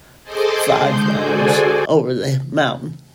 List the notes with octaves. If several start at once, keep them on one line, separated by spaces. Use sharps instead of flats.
G#4 A4 C5 D#5 C6 D6
D3 G#3 G6
F#4 G#4 A4 C5 D5 G#5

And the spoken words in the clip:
five miles over the mountain.